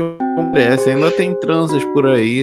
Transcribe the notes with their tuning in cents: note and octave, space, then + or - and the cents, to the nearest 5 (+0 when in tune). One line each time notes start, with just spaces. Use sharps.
C4 +0 F#4 +0 G5 +0
G#4 -40 C5 +0
D4 +45 F#4 +0 B5 -30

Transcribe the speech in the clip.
o merece. Ainda tem transas por aí,